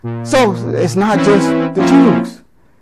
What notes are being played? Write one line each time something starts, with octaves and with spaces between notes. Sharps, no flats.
A#2
E3 C4 C#4 E4 B4
F3 A#3 C4 C#4 E4 F4